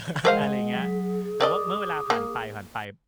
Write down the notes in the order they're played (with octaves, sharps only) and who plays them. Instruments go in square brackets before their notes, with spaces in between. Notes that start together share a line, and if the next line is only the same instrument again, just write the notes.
[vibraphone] G#3 D#5 F#5 [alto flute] G#4 [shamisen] A#4 C5 F5
[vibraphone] F#3
[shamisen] A#4 D5 D#5 [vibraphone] D6 D#6
[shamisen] A#3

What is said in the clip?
อะไรเงี้ยแต่ว่าเมื่อเวลาผ่านไปผ่านไป